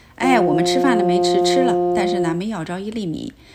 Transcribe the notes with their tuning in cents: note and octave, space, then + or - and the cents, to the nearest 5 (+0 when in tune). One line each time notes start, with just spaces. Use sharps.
F3 +20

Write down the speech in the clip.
哎，我们吃饭了没吃？吃了，但是呢，没咬着一粒米。